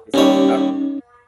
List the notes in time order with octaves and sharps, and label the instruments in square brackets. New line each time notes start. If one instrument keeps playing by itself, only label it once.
[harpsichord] D#2 G3 C#5 [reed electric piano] C#4 D#4